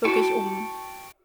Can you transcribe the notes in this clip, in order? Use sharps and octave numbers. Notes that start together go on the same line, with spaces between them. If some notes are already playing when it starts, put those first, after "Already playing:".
E4 F#4 G5 A5 C#6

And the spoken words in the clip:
wirklich um.